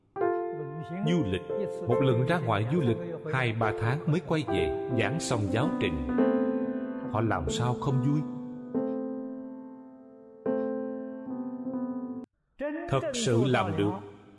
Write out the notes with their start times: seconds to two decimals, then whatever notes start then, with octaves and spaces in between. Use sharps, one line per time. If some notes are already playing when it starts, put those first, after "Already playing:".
0.16 G4
0.21 F4 A4
1.06 A4 C5
1.50 A4 C5
1.91 A4 C5
2.77 A4 C5
3.62 F4 A4
4.47 E4 G4
4.90 C4 E4
5.33 D4
5.47 C4
5.60 B3 D4
6.09 B3
6.18 A3 C4
7.05 B3
7.47 A3
7.90 B3
8.74 A3 C4
10.46 A3 C4
11.26 C4
11.30 B3
11.65 C4
11.73 B3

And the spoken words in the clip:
Du lịch. Một lần ra ngoài du lịch, hai, ba tháng mới quay về, giảng xong giáo trình. Họ làm sao không vui? Thật sự làm được.